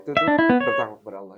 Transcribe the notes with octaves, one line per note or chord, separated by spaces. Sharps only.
E5
D4
E4
B3
C#5